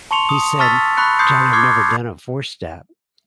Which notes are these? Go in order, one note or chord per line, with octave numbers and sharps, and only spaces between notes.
A5 C6 C#6 C#7 F7
D#6
A5 C#6 E6 F6 A6 B6
B5 C#6 F#6 C#7
C6 D#6 G6 C7 C#7
C#6 D6 F6 G#6 C7